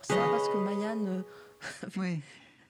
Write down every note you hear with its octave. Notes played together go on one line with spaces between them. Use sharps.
G#4 B4 C#5 D#5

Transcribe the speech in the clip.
Ça, ouais, parce que Mayanne, euh, ouais.